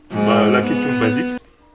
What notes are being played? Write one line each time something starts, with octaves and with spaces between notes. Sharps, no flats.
G#2
B3